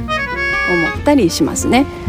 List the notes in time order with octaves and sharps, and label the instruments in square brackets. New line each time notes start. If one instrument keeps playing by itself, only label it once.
[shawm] D#5
C#5
B4
C#5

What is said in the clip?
思ったりしますね。